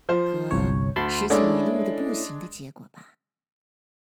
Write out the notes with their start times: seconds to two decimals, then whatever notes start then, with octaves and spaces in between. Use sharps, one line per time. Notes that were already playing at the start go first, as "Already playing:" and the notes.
0.09 F3 C5
0.51 G1 C2 C#5
0.96 D2 A5 B5 C6
1.30 G#3 A3 C#4 D4 E4 D5